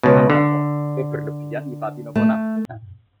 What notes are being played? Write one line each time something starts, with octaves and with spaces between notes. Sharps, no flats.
C#2 B2
D3
A3